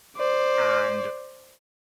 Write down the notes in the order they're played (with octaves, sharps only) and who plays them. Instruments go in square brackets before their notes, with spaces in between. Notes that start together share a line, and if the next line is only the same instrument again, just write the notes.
[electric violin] C5 D5